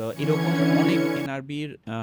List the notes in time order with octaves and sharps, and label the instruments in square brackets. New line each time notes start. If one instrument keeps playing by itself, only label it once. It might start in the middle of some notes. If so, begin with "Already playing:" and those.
[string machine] D3 E3 C#4 G#6 C#7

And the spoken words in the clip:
এরকম অনেক এনআরবির